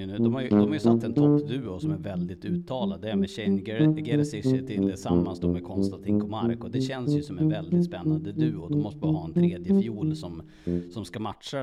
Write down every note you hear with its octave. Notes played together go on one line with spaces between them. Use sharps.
A#2
G#2
A#2
D3
D#3
F3
F3
G3
G3
G3
D#3
D3
C3
G2
F2
F2
G2
G#2
A#2
C3
D3
D#3
F3
D#3
D#3
D3
D#3
F3
G3
D#3
F2